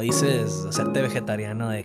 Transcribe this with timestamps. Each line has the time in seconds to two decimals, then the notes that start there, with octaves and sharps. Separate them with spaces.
0.08 D#3 F#3 A#3 C#4 C#6
0.75 A#2 G#3 C#4 D#6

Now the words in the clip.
dices hacerte vegetariano de